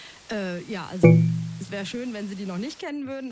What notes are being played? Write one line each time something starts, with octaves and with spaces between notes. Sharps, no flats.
A#2 E3 C#7 D7